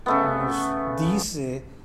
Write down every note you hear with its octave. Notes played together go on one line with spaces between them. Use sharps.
C#3 A3 B3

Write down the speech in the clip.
nos dice